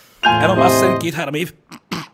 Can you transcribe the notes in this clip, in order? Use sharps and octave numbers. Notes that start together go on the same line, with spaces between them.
E2 A2 F4 G#5 G6 F7
C3 D#5 C6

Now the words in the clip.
Elon Musk szerint két-három év.